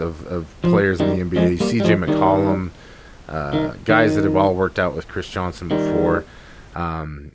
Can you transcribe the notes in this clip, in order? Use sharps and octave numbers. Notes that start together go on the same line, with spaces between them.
F3
D#3 G3
F3 G#3
G3 A#3
G3
F3 G#3
D#3 G3
D#3
D#3
D#3 G3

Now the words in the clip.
of, of players in the NBA. CJ McCollum, uh, guys that have all worked out with Chris Johnson before. Um,